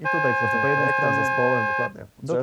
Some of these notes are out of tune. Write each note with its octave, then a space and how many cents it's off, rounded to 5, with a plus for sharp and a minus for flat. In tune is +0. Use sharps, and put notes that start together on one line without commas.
C5 +30 G#5 +0